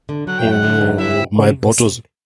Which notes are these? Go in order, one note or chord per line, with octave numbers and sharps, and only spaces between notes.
D3
F#3 F#5
G5
F#2
F#5
D3
F#2
E4 E5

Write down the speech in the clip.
Yeah. Or my Or in the bottles